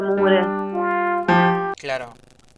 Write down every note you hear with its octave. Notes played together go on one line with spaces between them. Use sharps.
G3 D4
F4
F3 G4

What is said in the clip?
mugre. Claro.